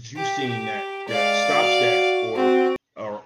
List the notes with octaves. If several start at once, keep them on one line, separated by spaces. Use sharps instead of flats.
G4
G4
G#3 D5 F5
F#4
C4 F#4